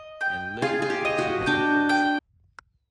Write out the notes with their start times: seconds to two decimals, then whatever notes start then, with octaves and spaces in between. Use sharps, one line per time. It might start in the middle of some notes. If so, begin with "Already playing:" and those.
Already playing: D#5
0.21 G5
0.62 F4 G#4
0.82 G#4
0.90 G4
1.05 D#5
1.19 F#4
1.46 D4 G5
1.89 G5